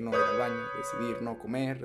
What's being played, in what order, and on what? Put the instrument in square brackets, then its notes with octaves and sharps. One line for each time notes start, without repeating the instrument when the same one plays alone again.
[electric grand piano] B4 C#5 D#6 G6